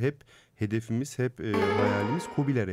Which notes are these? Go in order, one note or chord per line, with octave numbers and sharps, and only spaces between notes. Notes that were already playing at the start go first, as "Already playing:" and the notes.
A3
G#4
A4
B3
A#4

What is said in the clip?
hep hedefimiz, hep e, hayalimiz COBİ'lere